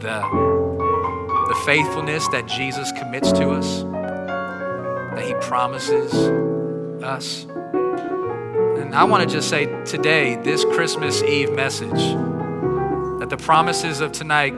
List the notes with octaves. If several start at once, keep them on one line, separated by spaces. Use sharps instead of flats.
C6
F2 C3 F3 A3 C#4 C#6
C#6
B5
C6
C#6
D6
C#6
C6
A#5
B5
C#6
C6
F#5
F#5
F5
F#2 D3 F#3 A#3 C#4 E5
D#5
D5
C#5
C5
C#5
C5
C#5
C5
B4
C5
C#5
D5
C#5
C5
A4
A#4
C3 E3 A3 C#4 E4 B4
C5
B4
F4
F#4
F4
F4
F#4
G#4
A4
F4
B2 G3 B3 D#4 F#4
G#4
F#4
F4
F#4
A4
G#4
A#4
A4
A4
G#4
C3 E3 G#3 G4
G#4
G#4
F#4
G4
F#4
G4
G#4